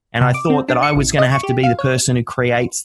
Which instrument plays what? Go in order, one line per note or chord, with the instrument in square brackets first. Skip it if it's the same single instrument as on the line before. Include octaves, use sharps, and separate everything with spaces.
[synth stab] C3
D6
C4
D4
C#7
G#1
D#5
C#6
G4
F5
C#5